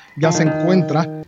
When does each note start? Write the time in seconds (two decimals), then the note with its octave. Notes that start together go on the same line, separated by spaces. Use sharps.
0.23 F3
0.35 D#3
0.46 D#3